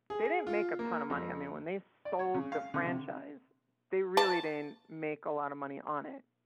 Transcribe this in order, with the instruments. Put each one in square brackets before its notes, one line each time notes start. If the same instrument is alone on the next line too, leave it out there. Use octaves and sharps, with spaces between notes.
[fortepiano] G#4
F4
A#3
F2
D5
C#5
C#3
F5
D3
C3
[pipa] A5